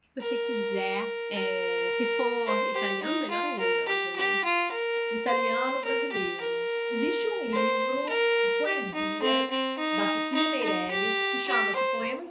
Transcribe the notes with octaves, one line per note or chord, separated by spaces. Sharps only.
A#4
A#4
C5
G4
D#4
F4
A#4
G4
G4
F4
A#4
C5
A#4
G4
A#4
C5
A#4
G4
D#4
C4
C4
D#4
D#4
D#4
G4
G4
C5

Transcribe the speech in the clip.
que você quiser. É, se for italiano, melhor ainda, obviamente. Italiano brasileiro. Existe um livro de poesias da Cecília Meirelles que chama-se Poemas